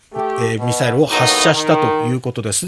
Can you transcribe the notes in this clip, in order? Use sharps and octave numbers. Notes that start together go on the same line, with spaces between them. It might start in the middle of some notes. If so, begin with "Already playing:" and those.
A3 G4
B2
A2 F#3 A#3 B3 D#4 D#5
D#3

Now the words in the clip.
えー、ミサイルを発射したということです。